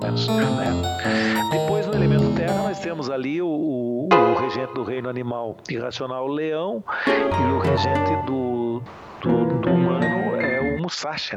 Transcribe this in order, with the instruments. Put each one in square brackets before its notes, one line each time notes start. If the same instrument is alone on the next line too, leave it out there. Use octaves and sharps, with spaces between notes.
[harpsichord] A#1
A3
C3
F2
F#5
A2
A#5
D#3
C#2
E2
G3
[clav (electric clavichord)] F4 G#4 B4 C5
[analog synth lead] A3 [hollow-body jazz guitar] C#4 F4 G4 [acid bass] G#4
[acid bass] F#2 [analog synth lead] A#4 [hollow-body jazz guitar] D#5 A#5
[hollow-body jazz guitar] C#3 E3
[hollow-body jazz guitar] C#2 [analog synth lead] A5
[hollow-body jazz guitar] D4
[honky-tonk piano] E3 A#3 [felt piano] F4 B4
[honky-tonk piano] F3 F#3
[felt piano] A#2 A#6
[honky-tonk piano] A6 C7
[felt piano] D#2